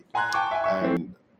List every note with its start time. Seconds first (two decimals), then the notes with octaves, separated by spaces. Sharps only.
0.14 F#5 G#5 A#5 C6 F#6 G#6
0.33 G5 A5 C#6 D6
0.51 E5 G#5
0.64 E5 C#6
0.81 E3 A3 C4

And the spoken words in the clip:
And